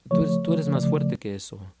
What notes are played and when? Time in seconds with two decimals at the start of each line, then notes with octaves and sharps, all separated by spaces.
0.10 C#3 F3 A3 C#5
0.75 C#3 F3 A3 D5